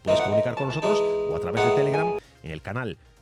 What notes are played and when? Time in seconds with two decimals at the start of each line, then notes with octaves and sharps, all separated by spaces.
0.07 E3 A3 C4 D#4 D#5
0.19 F#5
0.32 D#5
0.57 A5
0.70 A5
0.82 E3 G#3 D#4
1.57 A2 E3 G#3 D#4 F#5
1.94 G#5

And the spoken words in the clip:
puedes comunicar con nosotros o a través de Telegram en el canal